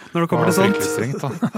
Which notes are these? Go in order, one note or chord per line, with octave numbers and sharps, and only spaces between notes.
G#2 A#4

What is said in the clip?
Når det kommer Ja, til sånt. strengt.